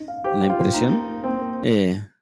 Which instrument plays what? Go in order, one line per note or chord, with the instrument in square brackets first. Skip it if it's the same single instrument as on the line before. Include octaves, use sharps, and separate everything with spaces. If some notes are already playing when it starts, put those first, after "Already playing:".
Already playing: [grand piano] D#4
F5
[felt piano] G4 [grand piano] C5
[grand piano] F5
[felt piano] F4
[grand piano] C5
[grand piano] A#3 [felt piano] D#4
[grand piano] A#4
A#3
[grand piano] A#3 [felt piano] C4
[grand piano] A#4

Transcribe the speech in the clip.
en la impresión. Eh,